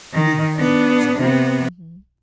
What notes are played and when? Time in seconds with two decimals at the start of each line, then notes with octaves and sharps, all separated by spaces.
0.14 D#3
0.57 B3 D4
1.19 C3 B3